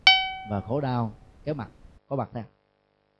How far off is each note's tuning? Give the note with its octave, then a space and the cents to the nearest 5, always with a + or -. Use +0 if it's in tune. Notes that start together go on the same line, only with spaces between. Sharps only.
F#5 +45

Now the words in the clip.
và khổ đau cái mặt, có mặt theo.